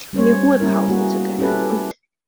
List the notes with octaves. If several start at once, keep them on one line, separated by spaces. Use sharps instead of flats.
G3 C#4 C5 C#5
G3 A#3 C#4 E4 A#4
A#3 B3 F#4 G#4
C#4 E4 G4 A4 B4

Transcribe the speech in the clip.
und mir Ruhepausen zu gönnen. Und